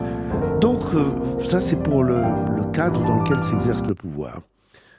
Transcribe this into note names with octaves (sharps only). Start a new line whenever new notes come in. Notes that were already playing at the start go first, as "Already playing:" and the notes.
Already playing: C2 A#2 F3 A3 D5
G1 F2 D3 A3 C5
A#4
A#4
A#4
C2 C3 F3 A#3
A#4
C5
A#4
A#4
F1 E2 C3 G3 C5
D5
E5
D5
E5
F5
A1 G2 E3 A#3 D4 G5
A1 G2 E3
A5
D6
F6
D6
C2 A#2 G3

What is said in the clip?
Donc, ça c'est pour le cadre dans lequel s'exerce le pouvoir.